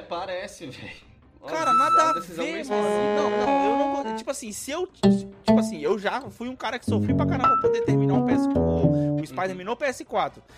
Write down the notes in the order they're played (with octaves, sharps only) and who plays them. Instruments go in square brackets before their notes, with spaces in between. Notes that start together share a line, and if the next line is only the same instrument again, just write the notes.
[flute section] E6
[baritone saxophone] G#3
C#4
A3
[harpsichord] G3
A3
[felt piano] G#2
F#1
E6
A#4
C#3
B3
C#4
E2
D3